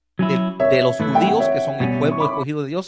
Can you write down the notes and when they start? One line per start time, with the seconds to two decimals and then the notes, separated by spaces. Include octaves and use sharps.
0.19 F#3 C#4 E4
0.60 C#5 E5
1.00 A2 E3 A3 E4
1.15 G5
1.27 F#5
1.40 C#5 E5
1.80 B2 G3 C#4
2.11 C#6
2.20 B5 D6